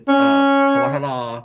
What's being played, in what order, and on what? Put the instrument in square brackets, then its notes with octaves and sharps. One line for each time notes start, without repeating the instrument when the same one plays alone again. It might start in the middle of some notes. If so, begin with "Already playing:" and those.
[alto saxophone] C#4